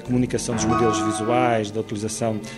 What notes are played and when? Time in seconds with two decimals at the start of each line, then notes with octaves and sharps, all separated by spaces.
0.05 G1
0.52 B1 E2 A3 E4
0.70 F#5 C#6 D#6